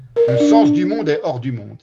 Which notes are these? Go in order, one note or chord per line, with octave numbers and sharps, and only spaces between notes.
A#4
D5
D4